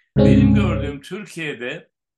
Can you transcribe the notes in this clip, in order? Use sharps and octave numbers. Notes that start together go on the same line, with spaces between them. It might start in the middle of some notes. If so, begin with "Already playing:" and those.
C#2 G#2 C3 G#3 C4 C#4